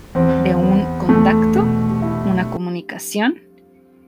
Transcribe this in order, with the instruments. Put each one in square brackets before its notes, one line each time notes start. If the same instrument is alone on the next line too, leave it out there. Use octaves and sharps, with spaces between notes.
[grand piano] E2 [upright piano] C4
[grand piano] B3
[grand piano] E2 [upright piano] A3
[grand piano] B2
E4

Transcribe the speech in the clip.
de un contacto, una comunicación,